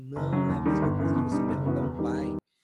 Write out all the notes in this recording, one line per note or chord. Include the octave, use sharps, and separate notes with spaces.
F#1
F#2 F#3
D#2
D#3 G3 D#4
G1
F#2 E3
B2
G3 D#4
F#1
F#2 E3 B3 F#4
E2
D#3 G3 D#4 G4